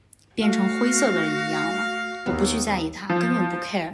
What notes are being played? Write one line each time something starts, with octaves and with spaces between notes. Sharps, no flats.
A3 F#4 F5
D#2 B3
F3